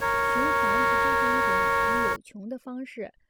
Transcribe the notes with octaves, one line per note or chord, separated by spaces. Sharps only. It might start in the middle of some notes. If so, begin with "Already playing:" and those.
A#4 C#5